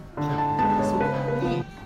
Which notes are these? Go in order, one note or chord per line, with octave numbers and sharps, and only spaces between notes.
D3
A5
G#3 B3 A5
C#5
C#3 B4
B4
F3 B3